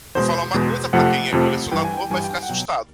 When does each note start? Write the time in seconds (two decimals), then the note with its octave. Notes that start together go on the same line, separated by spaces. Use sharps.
0.15 E2 B2 G#3 C5
0.54 E2 B2 G#3
0.93 F2 C3 F3 A3 F#5
1.32 F2 C3 F3 A3
1.71 G2 E3 G3 G5
1.85 G#5
1.97 G5
2.10 G2 E3 G3 G#5
2.24 G5
2.43 F#5
2.49 B2 F#3 G5